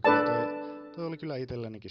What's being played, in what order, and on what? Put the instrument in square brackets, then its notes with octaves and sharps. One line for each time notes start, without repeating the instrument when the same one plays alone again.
[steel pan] D4 A4 B4 D5 A5